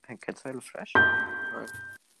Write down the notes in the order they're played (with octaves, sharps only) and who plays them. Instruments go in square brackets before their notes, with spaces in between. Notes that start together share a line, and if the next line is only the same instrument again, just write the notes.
[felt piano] G6